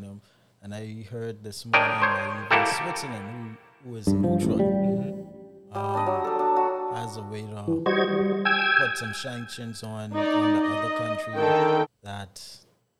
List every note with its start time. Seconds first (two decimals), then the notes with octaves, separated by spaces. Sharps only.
1.73 D4 A#4 C#5 D#5 G5
2.02 C5 C#5
2.51 A#3 E4 F#4 G4 A4
4.07 G2
4.24 F3
4.43 A1
4.60 G3
5.75 G3
5.95 D4 D5 D#5
6.06 F#3
6.24 D4 A4
6.39 D4
6.56 F#4
7.68 E3
7.86 G3 F#4 C5 D#5 C#6 G#6
8.08 G3
8.45 G5 G#5 E6 G#6
10.14 D#4 D5
10.60 D#5
11.35 D3 D#3 A4 G5